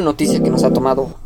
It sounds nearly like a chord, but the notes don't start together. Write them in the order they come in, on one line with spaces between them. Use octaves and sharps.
G3 A#3 C4 E3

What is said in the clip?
noticia que nos ha tomado